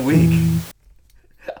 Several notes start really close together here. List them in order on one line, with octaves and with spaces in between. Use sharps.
A#2 E3 F2